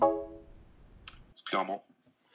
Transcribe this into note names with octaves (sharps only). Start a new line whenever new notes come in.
E4 G#4 C#5